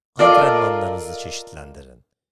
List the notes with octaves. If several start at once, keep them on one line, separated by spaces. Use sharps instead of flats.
F4 A4 A#4 D5 D#5 F5